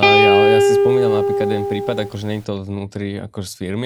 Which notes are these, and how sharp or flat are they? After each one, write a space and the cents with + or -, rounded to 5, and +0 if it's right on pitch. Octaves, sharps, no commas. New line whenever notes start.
G4 +35